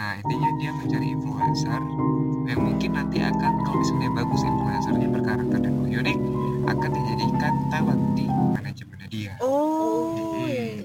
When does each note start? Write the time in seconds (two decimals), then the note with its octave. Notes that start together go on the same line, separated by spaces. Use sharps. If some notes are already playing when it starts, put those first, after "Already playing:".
0.24 D2 C3 D#3 A#5
0.34 B5
0.43 A#5
0.83 D2 C3 D#3
1.41 D2 C3 D#3 A#5
1.70 C6
1.98 D2 C3 D#3 C6
2.56 C2 C3 E3 G#3 B5
3.15 C2 C3 E3 G#3
3.31 A5
3.45 A#5
3.58 B5
3.72 C2 C3 E3 G#3 C6
4.02 B5
4.22 A5
4.31 C2 C3 E3 G#3 G#5
4.46 A5
4.60 G#5
4.75 A#5
4.89 B2 G#3 B3 D4 F4 A5
5.47 B2 G#3 B3 D4 F4
6.05 B2 G#3 B3 D4 F4 B5
6.34 C6
6.62 B2 G#3 B3 D4 F4 B5
6.78 A#5
6.92 A5
7.07 A5
7.21 C3 F3 G#3 B3 A#5
7.34 A5
7.48 A#5
7.79 C3 F3 G#3 B3
8.29 G5
8.37 C3 F3 G#3 F#5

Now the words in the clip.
nah intinya dia mencari influencer yang mungkin nanti akan kalau misalnya bagus influencernya berkarakter dan unik akan dijadikan talent di manajemennya dia oh Hmm.